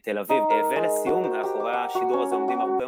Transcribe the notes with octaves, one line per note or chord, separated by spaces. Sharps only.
D#4
A#4
G#3
F#4
C5
G4
D6
F#5
F#4
C#4
F#4
F#4